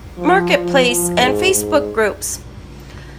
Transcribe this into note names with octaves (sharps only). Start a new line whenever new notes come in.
F3
F3
F3
G#2
G#2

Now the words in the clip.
Marketplace and Facebook groups.